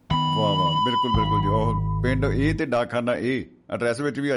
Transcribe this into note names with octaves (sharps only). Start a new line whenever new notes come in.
D#3 B3 B5
G#1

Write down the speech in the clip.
ਵਾਹ ਵਾਹ ਬਿਲਕੁਲ ਬਿਲਕੁਲ ਜੀ। ਉਹ ਪਿੰਡ ਇਹ ਤੇ ਡਾਕਖਾਨਾ ਇਹ ਐਡਰੈਸ ਵਿੱਚ ਵੀ ਆ